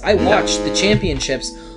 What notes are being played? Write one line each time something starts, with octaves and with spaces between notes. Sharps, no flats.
G#2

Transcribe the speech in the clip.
I watch the championships